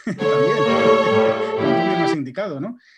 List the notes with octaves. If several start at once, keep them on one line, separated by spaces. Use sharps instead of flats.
D3 A3 A4 C#5
A2 G3 A#3
A2 G3 A#3
A2 E3 G3 A#3 E4 G4